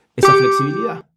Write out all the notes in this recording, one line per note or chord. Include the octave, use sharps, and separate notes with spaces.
G4 D6